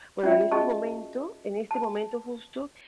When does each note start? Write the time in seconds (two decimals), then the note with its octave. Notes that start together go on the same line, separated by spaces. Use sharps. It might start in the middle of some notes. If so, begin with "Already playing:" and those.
0.23 C#4 F4 D5 E5 G5
0.51 C#4 F#4 G#4 D#5 A5 C#6
1.71 A5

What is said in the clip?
Bueno, en este momento, en este momento justo,